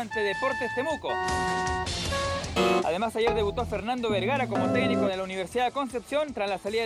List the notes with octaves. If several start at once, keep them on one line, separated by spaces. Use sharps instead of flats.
A5
F#4 A#5
C#5
A#2 F#3 B3 C#4 F4
F1 E2 E4 G#4
A#2 A3 A#3
G#2 G3 B3 C4 E5